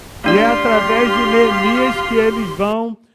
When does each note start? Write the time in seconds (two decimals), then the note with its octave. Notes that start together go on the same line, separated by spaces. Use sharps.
0.24 A3 D4 F4 G4 D5 C6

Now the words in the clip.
E é através de Neemias que eles vão